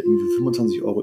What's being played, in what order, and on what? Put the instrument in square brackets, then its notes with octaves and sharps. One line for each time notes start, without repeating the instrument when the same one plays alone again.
[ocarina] F4